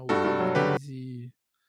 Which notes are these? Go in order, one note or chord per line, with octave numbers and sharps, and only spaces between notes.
G2 F#4 A4
G2
F#3
D3 G4 B4